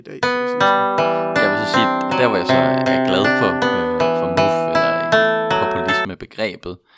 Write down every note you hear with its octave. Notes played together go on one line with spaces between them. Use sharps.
B3
G3
E3
D4
C4
F#3
C3
C3
D4
B3
E3
E3
E4
A3
F#3
A4